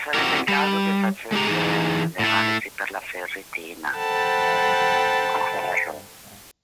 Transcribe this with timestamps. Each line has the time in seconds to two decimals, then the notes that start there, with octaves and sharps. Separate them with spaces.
0.14 C4 C#4 E4 F#4 G4 A#4
0.48 G3
1.32 G#3 A3 G4 A#5
1.47 E3 D#4 G#4
2.19 A2 A3
3.97 A4 C5 F#5 G5 A5 B5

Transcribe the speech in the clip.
sarebbe il caso che facesse le analisi per la ferritina. Eh, infatti, che- eh,